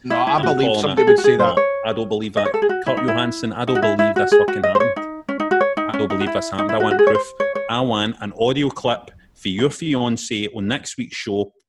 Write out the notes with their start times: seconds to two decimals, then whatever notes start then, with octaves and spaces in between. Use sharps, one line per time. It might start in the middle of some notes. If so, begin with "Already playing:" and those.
0.10 E4
0.27 E4
0.38 E4
0.43 F#4
0.97 A4
1.07 G#4
1.18 F#4
1.24 G#4
1.40 C5
1.57 C#5
2.37 D#5
2.45 C#5
2.54 A4
2.62 G#4
2.69 F#4
2.86 E4
2.97 D#4
3.08 E4
3.67 D#4
3.75 F#4
3.82 E4
3.99 E4
4.16 F#4
4.32 G#4
4.48 F#4
4.64 D#5
4.75 C5
4.80 C#5
4.96 D#4
5.29 C#4
5.40 D#4
5.51 F#4
5.61 C#5
5.77 D#4
5.93 C#4
6.10 D#4
6.20 F#4
6.26 E4
6.58 D#4
6.69 E4
6.80 F#4
6.91 F#4
6.99 G#4
7.07 C#5
7.15 C5
7.40 C#5
7.55 C#5